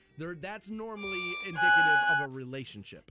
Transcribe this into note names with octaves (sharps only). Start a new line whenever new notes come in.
D6
G#5 F#6